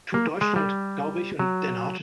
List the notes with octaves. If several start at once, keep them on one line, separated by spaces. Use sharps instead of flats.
A#3
G#3
G3
F#3